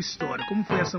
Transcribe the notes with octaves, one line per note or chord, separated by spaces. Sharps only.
B3
G#5 A#5
G#1 E2 B2 A4 B4 C5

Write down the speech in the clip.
história. Como foi essa